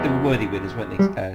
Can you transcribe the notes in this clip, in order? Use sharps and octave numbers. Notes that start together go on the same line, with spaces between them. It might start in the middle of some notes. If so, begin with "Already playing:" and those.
Already playing: E2 B2 F#3
G3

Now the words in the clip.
they were worthy winners, weren't they, uh,